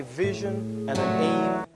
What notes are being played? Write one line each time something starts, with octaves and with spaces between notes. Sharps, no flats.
A2 G#4
C3 D#3 F#3 A3 D5